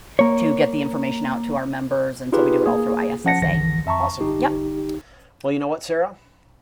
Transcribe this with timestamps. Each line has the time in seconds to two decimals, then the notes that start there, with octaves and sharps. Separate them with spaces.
0.19 A#3 C#5
2.32 D#4 F4 G4 G#4 B4
2.66 A#3 G#4
3.24 F3 C#4 F#5 A5 A#6 C#7
3.42 G1 C2 D#3 E3 A#6
3.86 F2 E5 A5 A#5 C#6
4.21 G1 D#4 G4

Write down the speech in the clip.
to get the information out to our members, and so we do it all through ISSA. Awesome. Yep. Well, you know what, Sarah?